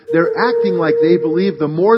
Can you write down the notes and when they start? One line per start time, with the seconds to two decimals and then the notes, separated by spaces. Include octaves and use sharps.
0.08 A#4
0.23 A4
0.38 A#4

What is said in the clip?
they're acting like they believe the more